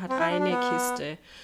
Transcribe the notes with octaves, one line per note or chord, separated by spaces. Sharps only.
C4
E4
D4
D4
B3